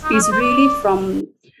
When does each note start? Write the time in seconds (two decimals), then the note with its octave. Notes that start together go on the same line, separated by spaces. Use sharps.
0.04 D#4
0.13 C#4
0.23 D#5
0.32 C5
0.41 D5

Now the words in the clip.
Is really from